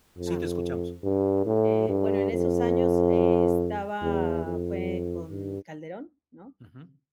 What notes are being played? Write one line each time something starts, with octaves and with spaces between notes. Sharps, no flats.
F2
G2
A2
G2
F2
E2
F2
G2